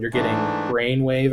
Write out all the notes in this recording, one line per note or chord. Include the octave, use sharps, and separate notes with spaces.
G#2 E3 A3 D4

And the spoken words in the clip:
you're getting brainwave